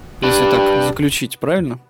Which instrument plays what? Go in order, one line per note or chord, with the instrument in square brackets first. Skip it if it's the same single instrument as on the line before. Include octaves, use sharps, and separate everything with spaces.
[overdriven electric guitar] D4 B4 [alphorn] G4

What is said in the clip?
если так заключить, правильно?